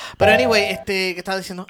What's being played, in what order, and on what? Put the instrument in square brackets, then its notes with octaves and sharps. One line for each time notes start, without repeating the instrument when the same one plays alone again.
[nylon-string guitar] B4 C5 D#5 E5 G5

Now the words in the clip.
Pero anyway, este, ¿qué estaba diciendo?